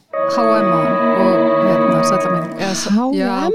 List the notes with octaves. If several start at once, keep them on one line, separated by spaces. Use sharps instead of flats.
D#3 A#3 E4 C#5 D#5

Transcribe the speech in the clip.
H&M áðan og hérna sætla meining H&M Já,